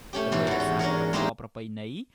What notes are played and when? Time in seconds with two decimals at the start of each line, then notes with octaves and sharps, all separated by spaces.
0.13 A3 C#4 G4
0.32 G#2 E3 G4
0.47 E2 F#4
0.60 C#4
0.79 C#4 D4 A#4 C#5
1.13 G#3 A#3 C4 D#4 E4 G4